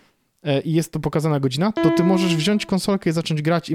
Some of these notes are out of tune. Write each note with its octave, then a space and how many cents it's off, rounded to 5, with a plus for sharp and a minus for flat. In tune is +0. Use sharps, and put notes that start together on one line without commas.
E4 +15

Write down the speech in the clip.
e, i jest to pokazana godzina, to ty możesz wziąć konsolkę i zacząć grać i